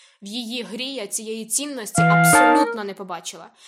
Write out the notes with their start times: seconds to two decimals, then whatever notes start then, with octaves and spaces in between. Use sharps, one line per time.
1.98 E3 F5
2.33 D#4 A#4 C#5 A5